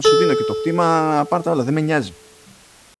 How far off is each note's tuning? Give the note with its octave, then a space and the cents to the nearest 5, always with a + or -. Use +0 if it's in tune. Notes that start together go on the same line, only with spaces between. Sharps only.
A4 -20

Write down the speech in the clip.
σου δίνω και το κτήμα, πάρτα όλα, δεν με νοιάζει.